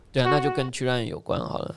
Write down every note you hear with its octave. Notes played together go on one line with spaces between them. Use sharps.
F#4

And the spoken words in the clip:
对啊，那就跟区块链有关好了。